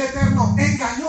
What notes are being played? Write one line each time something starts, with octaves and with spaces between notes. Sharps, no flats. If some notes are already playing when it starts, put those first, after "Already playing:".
G2 A#2 F3 G#3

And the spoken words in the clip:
Eterno engañó